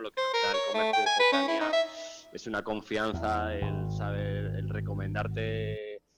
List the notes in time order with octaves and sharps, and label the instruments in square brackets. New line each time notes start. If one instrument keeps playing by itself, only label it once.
[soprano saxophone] C5
A#4
C#5
A3
G5
G#5
B4
C#4
E4
D#4
E5
[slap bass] E2
G#1